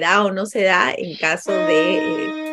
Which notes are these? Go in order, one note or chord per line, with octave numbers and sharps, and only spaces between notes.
D#4 D#5